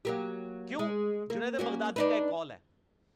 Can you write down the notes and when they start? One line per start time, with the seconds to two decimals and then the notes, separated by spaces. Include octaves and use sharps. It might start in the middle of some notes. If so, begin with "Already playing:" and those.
0.05 F#3 A#3 G4
0.79 G#3
1.30 A#3
1.59 A#3 C#4 F#4
1.96 D4 D#4 B4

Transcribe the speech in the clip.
کیوں؟ جنید بغدادی کا ایک کال ہے۔